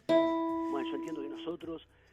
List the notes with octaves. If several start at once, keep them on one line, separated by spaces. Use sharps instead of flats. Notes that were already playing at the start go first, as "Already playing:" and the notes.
E4